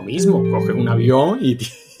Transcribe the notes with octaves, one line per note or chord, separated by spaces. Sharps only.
F3 G4
A4
A2
A4
G3
A#2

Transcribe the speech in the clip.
mismo. Coges un avión y,